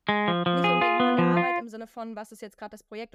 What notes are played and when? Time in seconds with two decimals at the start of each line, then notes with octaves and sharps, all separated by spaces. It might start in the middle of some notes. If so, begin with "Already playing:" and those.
0.09 G#3
0.28 F3
0.46 F3
0.64 G#4
0.81 F4
1.00 B3
1.18 F3
1.37 F4